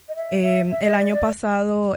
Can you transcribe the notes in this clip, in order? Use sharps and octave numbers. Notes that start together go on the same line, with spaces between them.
D#5
E5
E5
E5
D#5
D5
D5